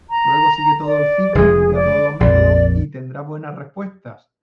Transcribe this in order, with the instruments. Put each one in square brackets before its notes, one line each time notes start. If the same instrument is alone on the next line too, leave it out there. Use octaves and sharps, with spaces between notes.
[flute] A#5
D5
[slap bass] F1 G#3 [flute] G#4
[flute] D5
[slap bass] A#1 F2 [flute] D5